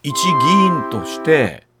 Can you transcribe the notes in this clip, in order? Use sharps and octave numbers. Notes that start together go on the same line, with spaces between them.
C4 E4 G4 C6